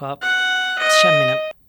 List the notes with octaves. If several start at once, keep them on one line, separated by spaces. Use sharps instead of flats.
F#5
D#5